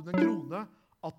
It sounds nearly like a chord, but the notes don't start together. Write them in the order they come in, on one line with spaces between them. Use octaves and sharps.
F#3 D4 E4